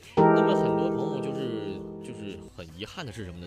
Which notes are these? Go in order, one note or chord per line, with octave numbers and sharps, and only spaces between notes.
E3 G#3 D#4 G4 A4 A#4